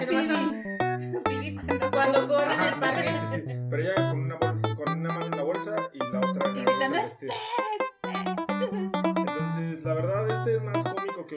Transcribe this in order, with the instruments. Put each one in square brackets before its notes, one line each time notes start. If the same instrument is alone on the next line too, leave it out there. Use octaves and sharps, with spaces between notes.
[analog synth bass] A3
A3
[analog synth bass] G3 [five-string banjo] E4
[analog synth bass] A3
G3
[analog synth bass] B2 [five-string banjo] F#4
[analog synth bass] G2 [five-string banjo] A4
[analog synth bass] E2
[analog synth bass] F#2 [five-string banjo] B4
[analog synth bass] G2 [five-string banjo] C5
[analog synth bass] A2 [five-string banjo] B4
[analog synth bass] B2 [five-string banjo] C5
[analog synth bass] C3 [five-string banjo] B4
[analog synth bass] B2
[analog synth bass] C3 [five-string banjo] F#4
[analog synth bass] B2 [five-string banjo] E4
[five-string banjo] D4
[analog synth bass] D3
[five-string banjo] E4
[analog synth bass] B2 [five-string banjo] F#4
[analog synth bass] A2 [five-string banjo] E4
[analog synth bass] C3
B2
[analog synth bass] C3 [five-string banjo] E4
[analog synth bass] A2 [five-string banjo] F#4
[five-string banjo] A4
[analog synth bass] E3 [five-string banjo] G4
[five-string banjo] G4
A4
A4
B4
C5
D5
[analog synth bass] G3
[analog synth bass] F#3 [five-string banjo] C5
[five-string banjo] C5
[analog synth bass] G3 [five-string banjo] D5
[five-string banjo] C5
C5
C5
[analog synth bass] F#3 [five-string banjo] B4
[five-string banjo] G4
F#4
E4
[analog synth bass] G3 [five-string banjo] D4
[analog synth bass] G3
[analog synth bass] F#3 [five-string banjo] D4
[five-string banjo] E4
E4
D4
[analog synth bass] E3
C3
B2
B2
[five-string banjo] F#4
E4
F#4
G4
C5